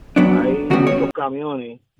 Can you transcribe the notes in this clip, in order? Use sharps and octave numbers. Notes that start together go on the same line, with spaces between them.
G2 F#3 B3 D4
D2 C#3 G3 B3 F#4
C#5